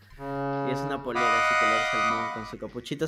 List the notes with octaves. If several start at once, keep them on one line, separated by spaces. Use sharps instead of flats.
C#3
D#5 F5 F#5 B5 D6 D#6